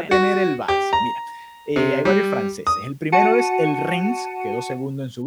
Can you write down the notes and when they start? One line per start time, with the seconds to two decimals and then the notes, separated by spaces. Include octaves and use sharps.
0.11 F#4
0.68 G4
0.93 A#5
1.76 C3
2.05 G3
2.67 D#6
3.12 F#4 F#5 A5 C#7 D#7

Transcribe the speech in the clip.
a tener el Barça. Mira, eh, hay varios franceses. El primero es el Rennes, quedó segundo en su